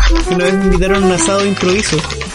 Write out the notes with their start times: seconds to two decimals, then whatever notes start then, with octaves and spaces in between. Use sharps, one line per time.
0.10 E4
0.25 F#4
0.40 G4
0.86 G4
1.01 F#4
1.17 E4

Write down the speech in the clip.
que una vez me invitaron a un asado de improviso